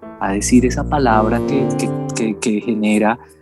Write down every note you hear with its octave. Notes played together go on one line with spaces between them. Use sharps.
A#1
A#2
D3 C4